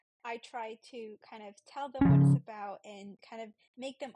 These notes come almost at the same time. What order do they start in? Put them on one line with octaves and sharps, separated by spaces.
C#4 F3 C#3